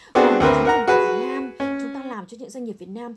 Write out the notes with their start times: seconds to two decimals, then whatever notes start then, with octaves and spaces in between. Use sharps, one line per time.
0.15 B3 C4 D4 F#4 G#4
0.40 D2 C4 A#4 B4
0.65 A#4 F#5 A#5
0.88 F#4 G#4 B4
1.60 C#4